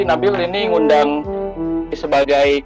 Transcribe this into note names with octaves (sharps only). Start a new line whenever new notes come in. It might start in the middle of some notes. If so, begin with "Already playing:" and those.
Already playing: B2
A3
G3
E3